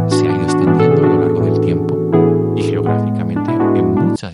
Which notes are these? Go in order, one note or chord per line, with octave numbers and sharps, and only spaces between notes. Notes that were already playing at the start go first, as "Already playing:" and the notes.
Already playing: A2 E3 B3
D4 F#4
D4
D4 F#4
C#4
A2 E3 B3 D4
A4
G#4
D4 F#4
A2 E3 B3
A2 E3 B3 E4 G#4
A2 G#3 B3
D4
E4
A2 G#3 B3 D4 F#4
D4